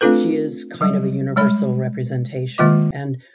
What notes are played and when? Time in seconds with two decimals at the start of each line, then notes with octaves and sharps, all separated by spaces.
0.01 A3 C4 D4 F4 A4 B4
0.81 F#3 G3
1.36 G3 G#3 C#5 B5
2.58 D#3 G#3 A#3 F4 D#5 D6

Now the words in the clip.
She is kind of a universal representation. And